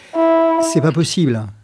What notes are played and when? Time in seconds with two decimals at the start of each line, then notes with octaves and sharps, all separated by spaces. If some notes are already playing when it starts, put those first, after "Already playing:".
0.15 E4